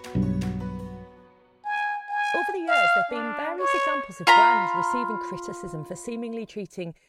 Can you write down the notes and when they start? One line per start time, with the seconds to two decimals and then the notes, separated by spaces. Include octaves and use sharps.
0.15 B1 G2
1.64 G#5
2.10 G#5
2.68 F5
3.11 D4
3.58 C#5
4.27 F4 A#5 B5